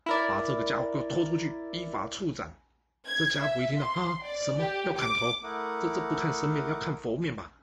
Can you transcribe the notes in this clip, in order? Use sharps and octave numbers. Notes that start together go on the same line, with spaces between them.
E4 A#4 D5
G#6
E5
C6
D5
G4
D6
A3 E4 A#4 F#5 D6 D#6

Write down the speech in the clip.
把这个家伙给我拖出去，依法处斩！”这家仆一听到，啊，什么要砍头？这这不看生面，要看佛面吧？